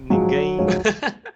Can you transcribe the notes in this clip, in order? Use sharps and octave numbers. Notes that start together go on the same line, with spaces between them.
G#2 F3 F#3 G#3 C#4
G#2 F3 G#3 C#4